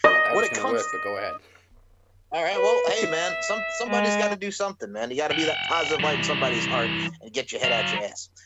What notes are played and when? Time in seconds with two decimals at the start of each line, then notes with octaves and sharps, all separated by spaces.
0.04 D#5
2.55 B4
2.96 E5
3.89 G#3
5.31 F#5 G5
5.99 E3 G3
7.64 F#3 F5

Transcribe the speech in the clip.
I thought it was it going to comes- work, but go ahead. All right, well, hey man, some somebody's got to do something, man. You got to be that positive light in somebody's heart and get your head out your ass.